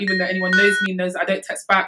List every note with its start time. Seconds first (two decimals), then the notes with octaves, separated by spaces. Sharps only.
0.08 A#6
0.53 F#6